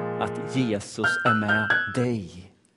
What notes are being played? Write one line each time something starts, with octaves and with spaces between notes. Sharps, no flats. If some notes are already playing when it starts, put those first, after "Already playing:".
Already playing: A#2 F3 G#3
F6 G6
E6 F#6
F6 G6
F#6 G#6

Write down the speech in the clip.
Att Jesus är med dig